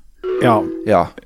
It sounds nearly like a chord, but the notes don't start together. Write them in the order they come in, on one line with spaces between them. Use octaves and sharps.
F#4 A4 B4 E4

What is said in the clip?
ja. Ja.